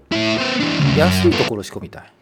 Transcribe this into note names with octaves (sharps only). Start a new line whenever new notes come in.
A2 E4
B3 C5
E3 D4
D2 C#3
F#2
B3 A4